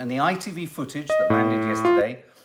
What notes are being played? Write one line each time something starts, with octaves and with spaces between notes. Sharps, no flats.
D#5
A2
F4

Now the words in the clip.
and the ITV footage that landed yesterday,